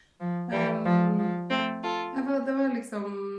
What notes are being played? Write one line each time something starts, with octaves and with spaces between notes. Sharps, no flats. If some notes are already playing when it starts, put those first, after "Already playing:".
F3
E3 G3
F3
F3
A3 C4
F4 A4